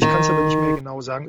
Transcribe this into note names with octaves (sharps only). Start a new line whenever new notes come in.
D#3